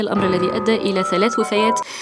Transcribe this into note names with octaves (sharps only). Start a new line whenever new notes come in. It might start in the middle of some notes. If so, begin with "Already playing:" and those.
D2 A2 D#6
G3
E6 F6
D#5 F#5 C6
D#2 G#2 C5 D#5 B5